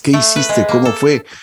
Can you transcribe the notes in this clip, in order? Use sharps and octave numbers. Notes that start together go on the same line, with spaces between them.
A3
B4
G#3
A#3
A4